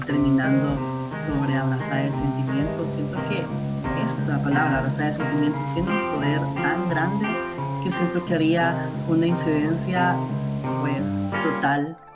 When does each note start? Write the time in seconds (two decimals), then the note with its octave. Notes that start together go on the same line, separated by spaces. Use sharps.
0.10 C3
0.43 D#3 G#3
0.77 C3
1.11 D#3 G#3
1.46 C3
1.79 D#3 G#3
2.13 C3
2.48 D#3 G#3
2.82 C#2
3.15 C3 D#3 A#3
3.50 C#2
3.84 C3 D#3 A#3
4.18 C#2
4.51 C3 D#3 A#3
4.86 C#2
5.20 C3 D#3 A#3
5.54 C#3
5.87 F3 C4 G4
6.22 C#3
6.56 F3 C4 G4
6.89 C#3
7.24 F3 C4 G4
7.58 C#3
7.92 F3 C4 G4
8.27 C#2
8.60 C3 D#3
8.93 C#2
9.29 C3 D#3
9.62 C#2
9.96 C3 D#3
10.29 C#2
10.64 C3 D#3
10.98 G2
11.32 G3 A#3 C#4 F4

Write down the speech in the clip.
terminando sobre abrazar el sentimiento. Siento que esta palabra, abrazar el sentimiento, tiene un poder tan grande que siento que haría una incidencia pues total